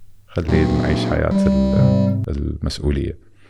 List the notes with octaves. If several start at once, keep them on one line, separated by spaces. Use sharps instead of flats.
A#2 F#3
G3
G#2 C3